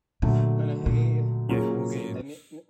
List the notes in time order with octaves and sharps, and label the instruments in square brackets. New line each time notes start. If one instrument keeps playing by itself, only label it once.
[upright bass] A#2 [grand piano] D3 F#3 A3
[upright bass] A#2
[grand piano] F#3 A#3 C#4 F4 G#4